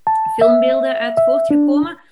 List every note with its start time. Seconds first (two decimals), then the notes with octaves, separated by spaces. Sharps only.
0.07 A5
0.41 E5
1.17 E5
1.51 D4